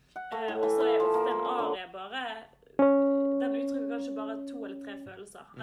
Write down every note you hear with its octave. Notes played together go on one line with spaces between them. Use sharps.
F#5
A3
A2
E3
E4
F3
A#3
F3
C#4
D3
C#4 C#5